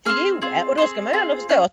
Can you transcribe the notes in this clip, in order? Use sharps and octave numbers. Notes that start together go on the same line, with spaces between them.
C4 F4 G#4 F6
C4 F4 G#4
C4 F4 G#4
C4 F4 G#4
C#4 G#4 F#6